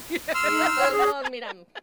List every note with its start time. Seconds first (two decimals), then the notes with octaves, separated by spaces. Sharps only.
0.35 C6 E6 F6
0.49 D#4
0.78 C#5
0.92 G#4